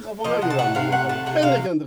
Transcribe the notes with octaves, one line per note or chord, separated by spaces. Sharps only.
F3 D#5
C3 F#5
A5
A3 F#5
C3 F5
A3 F#5
A3 A5
C3 F#5
C3 F5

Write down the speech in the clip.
kafana göre anlamaya kalkarsın. Ben de kendi